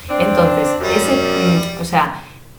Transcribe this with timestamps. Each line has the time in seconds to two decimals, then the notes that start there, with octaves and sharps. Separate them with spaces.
0.10 C4 D4
0.80 F#2 G3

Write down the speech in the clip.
Entonces, ese, mm, o sea,